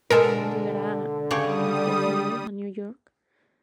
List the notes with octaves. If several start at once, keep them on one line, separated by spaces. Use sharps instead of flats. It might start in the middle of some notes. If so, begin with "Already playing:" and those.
B2 D3 G#3 A4 A#4
C#3 G3 G4 C#5 D#6